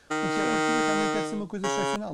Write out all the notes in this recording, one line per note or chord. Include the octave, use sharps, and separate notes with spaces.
D#3
C#3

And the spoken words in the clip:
o que, Sim. à partida, realmente deve ser uma coisa excepcional.